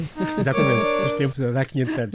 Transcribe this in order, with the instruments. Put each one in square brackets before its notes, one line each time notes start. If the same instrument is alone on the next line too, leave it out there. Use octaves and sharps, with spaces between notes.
[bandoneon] D#4
[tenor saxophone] G3 [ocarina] A#4 [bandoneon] C#5 [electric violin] D6
[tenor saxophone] D4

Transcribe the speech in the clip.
Vitória. Exatamente, dos tempos há 500 anos.